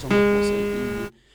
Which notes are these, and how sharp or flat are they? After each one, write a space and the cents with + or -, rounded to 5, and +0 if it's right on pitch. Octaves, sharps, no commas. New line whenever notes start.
G#3 -25